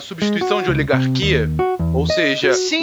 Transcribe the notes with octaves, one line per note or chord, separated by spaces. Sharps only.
G#3
F#4
C#2
C3
D#2
F#4
E2
D#5
F#4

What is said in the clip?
substituição de oligarquia? Ou seja, Sim,